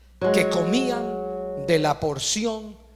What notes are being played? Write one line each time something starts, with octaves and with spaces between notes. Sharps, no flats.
F#3 G#3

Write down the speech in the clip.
que comían de la porción